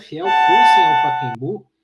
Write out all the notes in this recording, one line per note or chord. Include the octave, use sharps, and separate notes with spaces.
F#5 A5